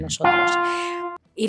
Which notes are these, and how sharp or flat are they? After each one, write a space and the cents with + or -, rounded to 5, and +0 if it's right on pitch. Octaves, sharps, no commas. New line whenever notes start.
F4 -5